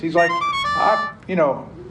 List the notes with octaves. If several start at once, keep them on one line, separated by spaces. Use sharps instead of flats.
A#5
C6
D6
C#6
D5